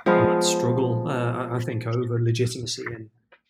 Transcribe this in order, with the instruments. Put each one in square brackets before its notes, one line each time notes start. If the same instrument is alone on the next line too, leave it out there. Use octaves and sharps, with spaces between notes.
[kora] F3 G#3 B3 F5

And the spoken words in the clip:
on that struggle. Uh, I think over legitimacy and